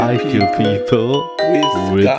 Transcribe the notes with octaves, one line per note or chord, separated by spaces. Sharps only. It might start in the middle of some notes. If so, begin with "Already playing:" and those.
Already playing: C4 D4 D#4 F4
G#4
F5
B4
B4
B5
G4 D#5
B5
F4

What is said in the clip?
I kill people, people with, with